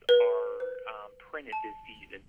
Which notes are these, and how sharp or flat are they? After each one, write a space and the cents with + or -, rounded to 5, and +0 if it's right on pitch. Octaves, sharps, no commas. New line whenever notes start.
B4 -30
B4 +45
A5 -20